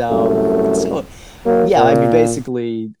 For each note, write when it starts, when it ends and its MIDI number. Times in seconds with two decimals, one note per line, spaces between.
0.11 1.03 36
0.11 1.03 42
0.11 1.03 57
1.46 1.65 54
1.46 1.65 58
1.77 2.34 46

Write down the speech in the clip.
um, so yeah, I mean, basically,